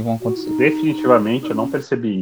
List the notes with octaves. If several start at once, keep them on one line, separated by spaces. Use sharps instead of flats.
F#4
E4
D#4
D#4
C#4